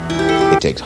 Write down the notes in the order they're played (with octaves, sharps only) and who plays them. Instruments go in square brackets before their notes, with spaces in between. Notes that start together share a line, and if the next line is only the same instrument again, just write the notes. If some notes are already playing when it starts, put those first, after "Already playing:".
Already playing: [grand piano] E1 E2 E3
[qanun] E4
G4
A4
G4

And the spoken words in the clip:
It takes